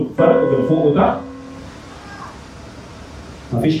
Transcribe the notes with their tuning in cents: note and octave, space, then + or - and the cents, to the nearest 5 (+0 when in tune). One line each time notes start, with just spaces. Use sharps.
C4 +40 B4 +0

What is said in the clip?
الفرق بين فوق وتحت؟ مفيش